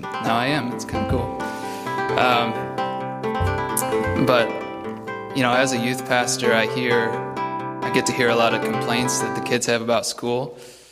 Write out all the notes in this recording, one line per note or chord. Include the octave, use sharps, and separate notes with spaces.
G3 D4
C4
G3 C4
C4
G3
A2
A2 C4
G3
A2 D4
G3
C3 E4
G4
C3 A4
D5
G3 D5
C3
G3 C4
C3
G3 A3
C4
C3 D4
E4
A2 D4
C4
A2 A3
C5
A2 D5
D5
G3 E5
D5
G3 D5
A2
G3 C5
G3
C3 C4
C3
C3
C3
C3 A3
C3
G3 D4
C3
G3 E4
C3
G3 E4
C3
C3 C4
C4
C3 D4
A3
C3 C4
D4
G3
E4
A2 G4